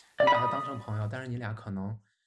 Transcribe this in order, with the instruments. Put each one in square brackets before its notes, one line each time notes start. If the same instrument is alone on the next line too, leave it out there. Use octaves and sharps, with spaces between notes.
[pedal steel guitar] D5
B5
D#6